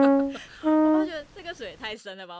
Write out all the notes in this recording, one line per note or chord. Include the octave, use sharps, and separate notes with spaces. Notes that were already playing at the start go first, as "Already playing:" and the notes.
Already playing: C#4
D#4